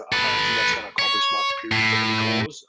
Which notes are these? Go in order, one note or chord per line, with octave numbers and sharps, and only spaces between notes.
A4 B4
C#5
A2